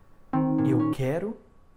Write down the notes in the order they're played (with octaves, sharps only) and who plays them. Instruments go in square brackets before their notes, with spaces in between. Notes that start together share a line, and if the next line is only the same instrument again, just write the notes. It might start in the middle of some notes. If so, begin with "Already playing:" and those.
[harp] D#3 [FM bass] C4
[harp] A#2
C#4